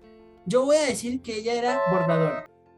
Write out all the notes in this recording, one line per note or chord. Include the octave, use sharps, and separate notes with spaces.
C#5 E5 A5 C6
D#4 E5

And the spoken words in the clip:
Yo voy a decir que ella era bordadora.